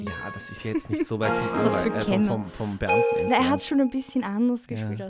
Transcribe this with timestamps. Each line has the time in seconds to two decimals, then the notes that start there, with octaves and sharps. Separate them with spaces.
0.07 C#5
1.23 F3 A#3 C#4
1.54 C4 D#4 G#4
2.88 A#4 C5 G#5 D#7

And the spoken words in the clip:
ja, das ist ja jetzt nicht so weit vom Anwalt, äh, vom, vom, vom Beamten Na, er entfernt. hat schon ein bisschen anders gespielt Ja.